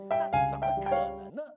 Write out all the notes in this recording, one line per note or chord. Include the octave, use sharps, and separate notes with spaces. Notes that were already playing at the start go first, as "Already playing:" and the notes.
Already playing: G3
E5 G5
C#2 F5 G#5
E5 G5
G3
G5
C#5 F5